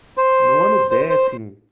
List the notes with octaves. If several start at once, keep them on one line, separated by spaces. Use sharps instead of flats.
C5
C5
C5